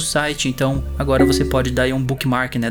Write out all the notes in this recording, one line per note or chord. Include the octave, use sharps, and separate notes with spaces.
C#2
C#4 F#4 B6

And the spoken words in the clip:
site. Então, agora você pode dar aí um bookmark, né?